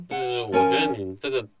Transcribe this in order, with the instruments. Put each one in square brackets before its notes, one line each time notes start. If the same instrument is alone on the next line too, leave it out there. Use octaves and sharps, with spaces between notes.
[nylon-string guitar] F#5
F3 C#4 A#4 G#5